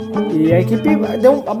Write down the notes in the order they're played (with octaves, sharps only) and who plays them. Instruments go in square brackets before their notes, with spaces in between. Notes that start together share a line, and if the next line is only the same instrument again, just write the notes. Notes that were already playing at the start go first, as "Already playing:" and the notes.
Already playing: [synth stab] B2 [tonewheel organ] A3
[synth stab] G#3 D4 G#4
B2
G#3 D4 G#4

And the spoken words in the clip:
E a equipe deu,